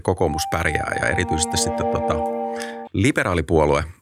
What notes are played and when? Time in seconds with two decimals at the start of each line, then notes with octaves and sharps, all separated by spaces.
0.17 G5
0.86 A#3
1.51 D4 E4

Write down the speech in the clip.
kokoomus pärjää ja erityisesti sitten tota, liberaalipuolue